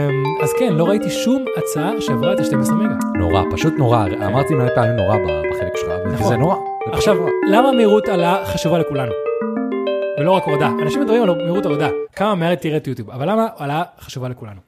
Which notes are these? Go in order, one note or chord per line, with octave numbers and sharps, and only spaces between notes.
G4
A5
A#4
A#4
A3
D4
C5
C5
C5
A4
A4
D4
A4
A#3
C5
D#4
A3
A3
C4
A3
D#4
G4
A#3
D#4
F#4
D#4
F#4
D#5
G4
A#4
D#5
D#5
D5
F#4
D5
F#4
D#5
A4
D#5
A#3
G5
G4
G5
G5
A4
A4
F#4
F#4
D#4
C5
C5
C5
G4
D5
A5
D5
D5
A4
D5
A4
A#4
A3
C4
G4
D5
D5
D5
A5
G4
A#3
G4
D4
D4
C5
C5
D4
A4
A4